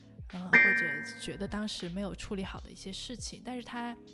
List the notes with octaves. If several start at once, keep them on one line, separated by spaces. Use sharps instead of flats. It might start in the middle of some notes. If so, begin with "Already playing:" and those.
G6 A6 A#6 C7 D7